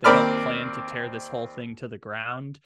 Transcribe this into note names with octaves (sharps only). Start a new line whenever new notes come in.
D#2 C4 A#4 D5 B5 F6